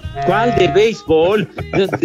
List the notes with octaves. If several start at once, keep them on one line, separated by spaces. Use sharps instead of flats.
C#3